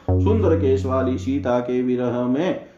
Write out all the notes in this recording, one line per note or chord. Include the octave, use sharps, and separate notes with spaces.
F#2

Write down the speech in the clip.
सुंदर केश वाली सीता के विरह में